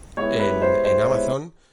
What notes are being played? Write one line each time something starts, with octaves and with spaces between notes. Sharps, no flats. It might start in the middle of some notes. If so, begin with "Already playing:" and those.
G#3 B3 E4 G4 C#5
B4
C5
C5
G#3 B3 E4 G4 C#5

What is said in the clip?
en, en Amazon,